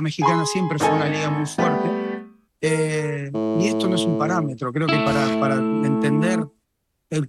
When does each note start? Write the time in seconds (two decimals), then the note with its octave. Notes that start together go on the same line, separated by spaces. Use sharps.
0.22 G#4 G#5 B5 C6
0.80 G#1 D#3 D#4 A4 G#5
1.58 G3 A3 B3 G4
2.64 A#4
3.34 A2
4.89 A3 E4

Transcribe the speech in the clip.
mexicana siempre fue una liga muy fuerte. Eh, y esto no es un parámetro. Creo que para, para entender el